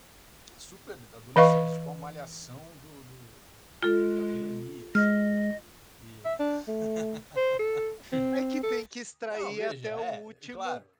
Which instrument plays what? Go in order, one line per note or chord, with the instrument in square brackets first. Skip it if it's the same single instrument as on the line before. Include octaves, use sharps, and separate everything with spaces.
[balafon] E3 B4 D#5 F5 C#6
[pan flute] G#3 [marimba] F4 A4
[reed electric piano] G#3 [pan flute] D#5 [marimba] F6
[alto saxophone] E5
D4
A3
C5
A4
C4
A4